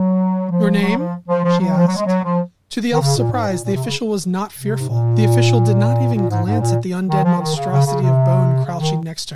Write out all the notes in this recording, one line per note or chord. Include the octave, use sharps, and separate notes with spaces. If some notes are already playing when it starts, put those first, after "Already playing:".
Already playing: F#3
F3
F#3
F3
F3
F3
F#3
F3
F#3
G#3
F#3
F3
D#3
C#3
A#2
G#2
A#2
A#2
C3
C#3
C3
G#2
A#2
A#2
G#2
G#2
A#2
D#3
F3
D#3
C#3
C#3
C#3
C3
C#3
D#3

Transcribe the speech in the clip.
Your name? she asked. To the elf's surprise, the official was not fearful. The official did not even glance at the undead monstrosity of bone crouching next to